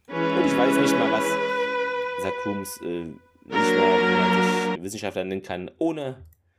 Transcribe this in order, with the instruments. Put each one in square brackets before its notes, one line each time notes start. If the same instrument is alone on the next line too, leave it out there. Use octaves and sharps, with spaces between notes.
[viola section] E3 G#3 C#4 B4
F#3 A#3 D4 A#4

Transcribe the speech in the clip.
und ich weiß nicht mal, was sagt Coombs, äh, nicht mehr, wie man sich Wissenschaftler nennen kann, ohne